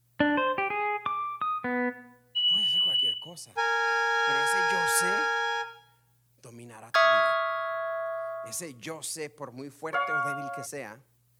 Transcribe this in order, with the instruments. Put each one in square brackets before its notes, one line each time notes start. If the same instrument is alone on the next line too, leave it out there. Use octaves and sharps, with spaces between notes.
[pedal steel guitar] D4
C5
G4
G#4
D6
D#6
B3
[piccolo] F#7
[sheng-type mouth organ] A#4 G#5
[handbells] E5 C#6 D#6 F6 G#6
[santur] C#5 F5